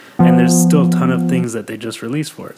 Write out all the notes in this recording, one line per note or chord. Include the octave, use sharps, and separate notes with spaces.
F3 B3